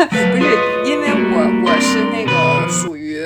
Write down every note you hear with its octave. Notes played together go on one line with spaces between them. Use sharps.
F#3 A3 B4 F5
F4 G#4 B4 C#5 D#5
G3 A3 A#3 F4 F#4
G2 C4 D4 A#4 D5 C6
B2 D#3 B4
F3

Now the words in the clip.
不是因为我我是那个属于